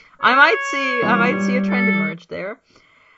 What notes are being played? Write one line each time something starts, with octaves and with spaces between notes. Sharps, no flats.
C#5
G2 A#2 E3
G3
A4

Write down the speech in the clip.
I might see I might see a trend emerge there.